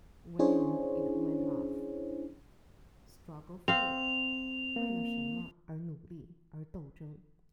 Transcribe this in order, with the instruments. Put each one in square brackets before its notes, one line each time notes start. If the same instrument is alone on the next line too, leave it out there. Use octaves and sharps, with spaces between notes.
[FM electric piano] C#4 D4 E4 G#4 C5 C#5
[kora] C4 F5 [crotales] F7
[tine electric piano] A#3